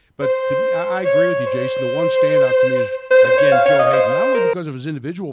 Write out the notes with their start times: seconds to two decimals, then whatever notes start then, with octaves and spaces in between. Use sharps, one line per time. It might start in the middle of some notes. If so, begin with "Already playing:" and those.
0.22 C5
1.05 C#5
1.46 C5
3.11 C5
3.24 C5
3.38 C#5
3.52 F5
3.65 C#5
3.75 F5
3.79 D#5
3.93 C5
4.35 A#4